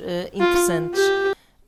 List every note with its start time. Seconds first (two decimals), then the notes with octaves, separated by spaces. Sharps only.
0.40 F4
0.94 G4